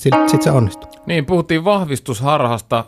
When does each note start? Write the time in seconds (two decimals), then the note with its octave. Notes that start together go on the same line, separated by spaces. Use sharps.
0.12 C#4 D#4